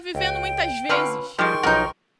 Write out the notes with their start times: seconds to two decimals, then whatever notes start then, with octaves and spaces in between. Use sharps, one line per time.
0.15 C#2 G5
0.89 D3 C#4 F4 B4
1.39 D#3 F3 G3 G#3 G5 C6 C#6
1.63 B1 F3 D#4 F#4 A#4